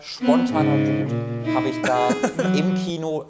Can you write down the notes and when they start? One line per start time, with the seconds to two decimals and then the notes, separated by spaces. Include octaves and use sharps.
0.21 B3 C4
0.52 G#2 C#3
1.07 A#2
1.41 D#4 E4
1.93 G#4
2.36 E3 F#3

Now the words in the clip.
spontaner Wut habe ich da im Kino